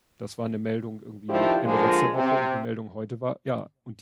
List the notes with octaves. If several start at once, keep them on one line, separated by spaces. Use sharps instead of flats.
D#3 F3 A3 D4 E4 G4
D3 F3 G#3 A#3 D4 F4
C3